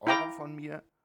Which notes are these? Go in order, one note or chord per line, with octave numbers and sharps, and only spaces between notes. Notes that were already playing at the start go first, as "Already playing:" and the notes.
E4 F5 G5 A#5 D6